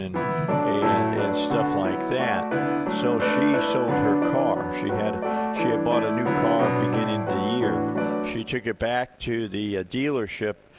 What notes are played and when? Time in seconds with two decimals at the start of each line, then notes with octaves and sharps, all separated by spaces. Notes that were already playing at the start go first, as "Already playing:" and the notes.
0.14 E3 B3 E4
0.48 F#3 D4 A4 D5
0.82 A2 F#3 A3 E4 A4
1.16 F#3 A3 D4 B4 D5
1.50 D3 B3 F#4 A4
1.84 F#3 B3 E4
2.18 A3 F#4 D5
2.51 D3 B3 E4 B4 D5
2.86 F#3 A3 D4
3.20 A3 D4 B4 D5
3.53 A3 E4 B4 D5
3.88 D3 F#3 B3 D4 B4
4.21 E3 D4 B4 D5
4.56 F#3 B3 D4
4.89 F#3 A3 F#4 B4
5.22 A3 F#4 A4 D5
5.56 E3 D4 A4 D5
5.90 A3 E4 D5
6.25 D3 F#3 B3 E4
6.59 B2 F#3 B3 D4
6.93 A2 A3 E4 D5
7.27 F#3 A3 F#4 B4
7.61 A2 E3 D4 F#4 B4
7.95 F#3 A3 D4 B4 D5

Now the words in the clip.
and and and stuff like that, so she sold her car. She had she had bought a new car beginning the year, she took it back to the uh, dealership,